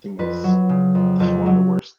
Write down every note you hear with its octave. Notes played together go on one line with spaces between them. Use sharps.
F2 B4
F#3
C#3
F2
F2
F#3